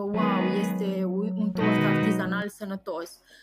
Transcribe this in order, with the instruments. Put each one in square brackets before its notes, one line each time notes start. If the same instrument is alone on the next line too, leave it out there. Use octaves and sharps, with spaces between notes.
[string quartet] D#3 G#3 B3 G#4 B4 [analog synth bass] F#3
[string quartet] B2 G#3 D#4 F#4 B4 [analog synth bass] F#3
[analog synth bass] D#3
F#3
F#3